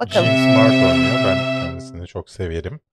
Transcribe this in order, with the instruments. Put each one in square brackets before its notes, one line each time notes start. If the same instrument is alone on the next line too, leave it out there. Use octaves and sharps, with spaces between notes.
[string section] C3 E5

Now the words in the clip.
Bakalım. Jean Smart oynuyor. Ben kendisini çok severim.